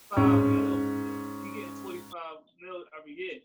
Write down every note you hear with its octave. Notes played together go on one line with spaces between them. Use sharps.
G#2 C#4